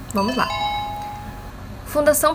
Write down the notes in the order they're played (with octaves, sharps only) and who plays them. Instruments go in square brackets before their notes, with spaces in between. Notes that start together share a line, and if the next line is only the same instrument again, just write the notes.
[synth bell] B5
E5
C6
G#5
G#5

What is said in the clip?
vamos lá. Fundação